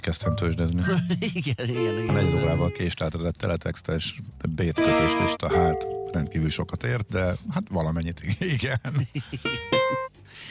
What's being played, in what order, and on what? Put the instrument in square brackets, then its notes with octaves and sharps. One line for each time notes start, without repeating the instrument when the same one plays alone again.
[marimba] G#2 D5 D6
F3 G6 A#6
[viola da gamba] F4 A4
[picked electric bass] C#3 [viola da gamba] G#4
[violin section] A#3 D#5 D6 [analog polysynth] E4
[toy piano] G4 A4 F5 F#5
[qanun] A#4
C5